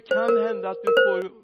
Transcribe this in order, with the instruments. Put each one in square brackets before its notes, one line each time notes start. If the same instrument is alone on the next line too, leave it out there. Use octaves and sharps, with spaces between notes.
[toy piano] C5
A#4
A#4
C5